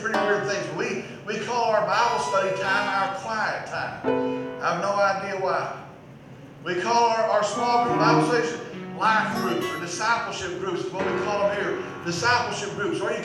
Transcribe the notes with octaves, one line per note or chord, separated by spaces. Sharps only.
G3 D4 D#4 F#4
A#4 B5
B4
C4 A#4
C3 A4 B4
B3 F#5 D6
D#3 G3 D4 F#4
F#3
G3 B3
A#2 F#4
D5
E4 C#5
C#2 F#2 G3 A#3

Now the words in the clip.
pretty weird things. We, we call our Bible study time our quiet time. I have no idea why. We call our, our small group Bible studies life groups or discipleship groups is what we call them here. Discipleship groups. Or you